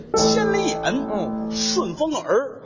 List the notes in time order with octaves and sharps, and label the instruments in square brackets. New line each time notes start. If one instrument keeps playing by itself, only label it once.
[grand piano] A1 A3 A4